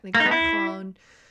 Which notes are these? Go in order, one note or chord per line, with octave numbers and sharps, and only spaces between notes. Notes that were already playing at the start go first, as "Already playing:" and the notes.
A#3
D#4
B3
E4